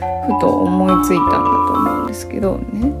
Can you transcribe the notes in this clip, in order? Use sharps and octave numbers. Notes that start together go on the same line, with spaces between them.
C#5 F#5 A5
D4
G#5 B5
D4
D4
D4 C#6 E6
A4
B5 D6
A4
B5 D6
A4
D4 C#6 E6